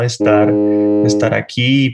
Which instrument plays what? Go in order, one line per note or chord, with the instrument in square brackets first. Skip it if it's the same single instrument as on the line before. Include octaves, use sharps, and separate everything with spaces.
[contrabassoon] G#2